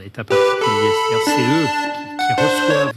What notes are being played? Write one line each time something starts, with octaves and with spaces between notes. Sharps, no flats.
G4 B4
A4 B5
D4 A5
F#5
D4 C5
C#5